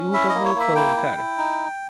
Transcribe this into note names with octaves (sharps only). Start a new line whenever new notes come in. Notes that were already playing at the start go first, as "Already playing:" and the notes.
Already playing: C#4
E4 E5
D#5
A#3
C#5
A#3
E5
E4 G5
E4
E4
D#4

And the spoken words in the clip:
E um tava um maluco falando, cara.